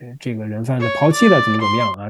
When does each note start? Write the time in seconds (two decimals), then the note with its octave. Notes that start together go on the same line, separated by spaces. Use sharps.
0.80 C#5
1.13 D5
1.61 C6